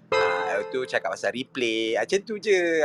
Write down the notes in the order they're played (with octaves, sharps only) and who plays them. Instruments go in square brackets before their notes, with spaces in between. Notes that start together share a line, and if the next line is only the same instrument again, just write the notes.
[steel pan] A4 C5 B5 C6 D#6 E6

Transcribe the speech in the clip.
Ah, uh, tu cakap pasal replay. Ah, Macam tu je.